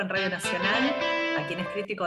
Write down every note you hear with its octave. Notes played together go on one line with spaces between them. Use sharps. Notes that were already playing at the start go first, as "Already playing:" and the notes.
G3
A3 B4
A3 C5
C4 D5
B3
E5
E4 D5
C5
D5